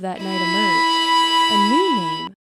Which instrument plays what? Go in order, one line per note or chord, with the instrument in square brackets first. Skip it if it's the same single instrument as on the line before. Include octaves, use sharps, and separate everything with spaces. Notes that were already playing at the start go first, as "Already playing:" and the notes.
[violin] E4 B5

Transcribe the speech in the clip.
that night emerged, a new name